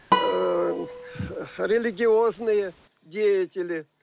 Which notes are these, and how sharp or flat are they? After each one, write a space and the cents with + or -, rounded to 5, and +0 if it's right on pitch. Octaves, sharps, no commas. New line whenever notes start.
B4 +0 B5 -20